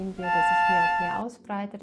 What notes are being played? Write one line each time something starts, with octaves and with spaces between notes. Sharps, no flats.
F5 A5